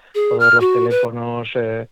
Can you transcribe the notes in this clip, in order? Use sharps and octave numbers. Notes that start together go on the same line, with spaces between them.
G#4
F6
F#4
B4